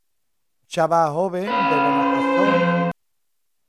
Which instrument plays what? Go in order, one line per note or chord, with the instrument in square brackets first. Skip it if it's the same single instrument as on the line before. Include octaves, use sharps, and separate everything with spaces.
[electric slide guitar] C#4 B4 [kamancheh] F5
[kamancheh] C5
[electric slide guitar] F3 C4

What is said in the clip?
chaval joven de Benacazón,